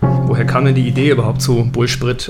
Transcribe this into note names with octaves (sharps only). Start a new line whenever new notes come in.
C3 F3 C#4